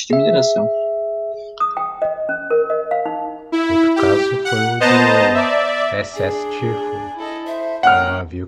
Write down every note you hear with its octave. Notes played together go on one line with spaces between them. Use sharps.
G#4 E5
D#6
G5
D#5
C#4
A#4
D#5
F5
D#4
E4
G4
F#5
B3 C5 D#5 A5 A#5
D5 E5
D4 G#4 G#5
E4 A4 D#5
C5 E5
A#3 C#4 F#5 G5 F6